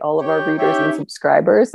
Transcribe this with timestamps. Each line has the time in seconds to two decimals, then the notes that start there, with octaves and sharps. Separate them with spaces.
0.19 D#4 G4 C#5 G5
0.56 C#4 G4 C#5 E5 G5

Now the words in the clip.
all of our readers and subscribers.